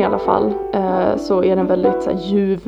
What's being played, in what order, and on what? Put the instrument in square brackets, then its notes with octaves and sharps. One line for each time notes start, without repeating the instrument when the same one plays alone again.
[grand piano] A4 [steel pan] B4 E5 B5
[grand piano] G4
A4
F#4
G4
G4
D4
[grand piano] E4 [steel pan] B4 E5 G5 C#6
[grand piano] E4
D4
C#4
C#4
D4
[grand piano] E4 [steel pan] F#4 B4 F#5